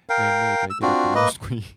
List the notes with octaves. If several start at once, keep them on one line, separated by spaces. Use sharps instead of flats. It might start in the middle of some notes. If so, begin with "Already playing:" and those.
A#4 F5 G5
E6
C4 D4 F4 F#4
A#3 B4 D#5